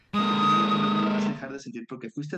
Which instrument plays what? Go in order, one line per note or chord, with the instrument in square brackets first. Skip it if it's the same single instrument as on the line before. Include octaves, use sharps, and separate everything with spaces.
[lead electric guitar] G#3 A#3 [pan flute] D#6